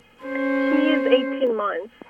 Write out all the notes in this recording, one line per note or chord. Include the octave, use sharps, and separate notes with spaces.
C#4 C5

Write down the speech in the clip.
He is 18 months,